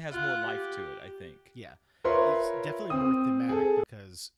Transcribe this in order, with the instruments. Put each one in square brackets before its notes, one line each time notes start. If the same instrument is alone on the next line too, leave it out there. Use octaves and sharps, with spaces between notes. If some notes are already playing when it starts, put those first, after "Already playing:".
[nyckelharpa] F4 F#5
G4
[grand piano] F4 A#4 B4 C#5 E5 C6
C4 D#6
G#4 A4